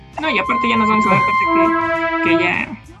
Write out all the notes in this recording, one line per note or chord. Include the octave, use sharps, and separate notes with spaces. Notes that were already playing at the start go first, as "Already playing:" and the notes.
C6
E4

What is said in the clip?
No, y aparte ya nos vamos a dar cuenta que, que ya,